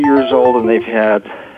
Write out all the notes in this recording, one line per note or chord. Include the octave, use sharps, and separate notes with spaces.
A5
E5
A4
A5
F4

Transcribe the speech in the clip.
years old and they've had,